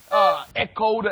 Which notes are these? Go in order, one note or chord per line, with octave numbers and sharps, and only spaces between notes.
D5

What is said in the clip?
uh, echoed